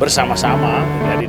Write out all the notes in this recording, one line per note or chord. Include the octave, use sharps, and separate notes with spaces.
F#2
D3 A3
D3
A3 D4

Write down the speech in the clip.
bersama-sama, jadi